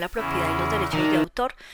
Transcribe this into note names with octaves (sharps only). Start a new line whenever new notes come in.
E2 C#3 E4
D#3 D4 E5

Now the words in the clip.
la propiedad y los derechos de autor,